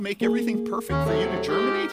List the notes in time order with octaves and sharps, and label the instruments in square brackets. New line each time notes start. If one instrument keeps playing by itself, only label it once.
[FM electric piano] A#3 G#4
[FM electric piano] D#2 [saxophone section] C#3 C#4 C#5
[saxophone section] A2 C3 F#3 [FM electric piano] A4 E5
[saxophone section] G#2 G#3 G4 [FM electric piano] D6 F6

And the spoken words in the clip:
make everything perfect for you to germinate